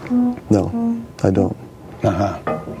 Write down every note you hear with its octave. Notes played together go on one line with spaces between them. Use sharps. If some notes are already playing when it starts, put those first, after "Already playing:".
B3
A#3
B3